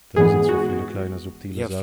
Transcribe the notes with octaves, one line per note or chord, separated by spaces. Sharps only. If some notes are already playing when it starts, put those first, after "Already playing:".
G#2 E3 G#3 B3 G#4
F#4